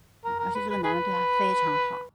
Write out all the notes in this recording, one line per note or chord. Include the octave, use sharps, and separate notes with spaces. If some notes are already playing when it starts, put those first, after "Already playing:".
A#4
A#4
B4
B4
G#4 B4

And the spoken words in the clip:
啊，而且这个男的对她非常好。